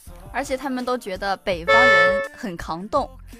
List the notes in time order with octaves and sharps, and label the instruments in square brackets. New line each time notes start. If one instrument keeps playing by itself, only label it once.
[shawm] A4 [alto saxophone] C#5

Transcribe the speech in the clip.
而且他们都觉得北方人很抗冻。